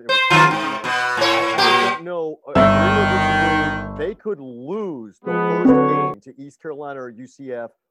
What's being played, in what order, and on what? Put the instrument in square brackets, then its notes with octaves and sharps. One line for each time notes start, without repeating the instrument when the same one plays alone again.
[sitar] C5
D#3 F#3 F4
G#2
B2 B3
A2 C#5
A#2 G4
[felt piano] G1 E5 E6 [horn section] D#3
[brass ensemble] F3 G#3 B3
[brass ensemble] D3 F#3 C#5 [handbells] C4 B4